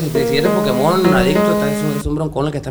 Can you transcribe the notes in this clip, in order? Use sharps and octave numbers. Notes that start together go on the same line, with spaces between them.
A#3
G#3
F#3
G#3